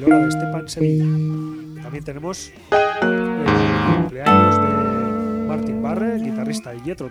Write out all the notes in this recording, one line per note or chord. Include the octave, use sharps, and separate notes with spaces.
D#3 F5
D#3
G#4 D#5 G5 F#6 D#7
F#3 A#3 F#6
D#2 G#2
G2 E3 F3
G2 A3 A4 F#5